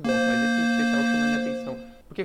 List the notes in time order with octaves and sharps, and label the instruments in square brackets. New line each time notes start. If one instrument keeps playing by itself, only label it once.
[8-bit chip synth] A#3 C5